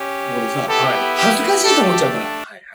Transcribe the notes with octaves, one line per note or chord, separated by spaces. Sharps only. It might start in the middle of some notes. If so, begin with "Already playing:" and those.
Already playing: C#4 G4
B3 E4 G4 A4
G4
A3 D4 G4 A4